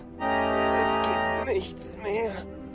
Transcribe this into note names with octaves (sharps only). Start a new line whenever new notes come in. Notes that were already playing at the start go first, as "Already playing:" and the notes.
A3 C#4 G4 D#5 A#5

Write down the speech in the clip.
Es gibt nichts mehr.